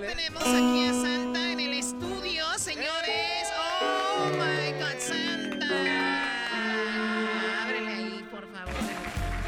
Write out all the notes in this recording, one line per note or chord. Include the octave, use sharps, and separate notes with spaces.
B3 D#4
A4 E5 G#5
D4 G#4 B4
D3 F#4
A4 E5
E1 G6
F#2 C#4 D#4 F#4
A#3 A6 B6 D7
A3 F4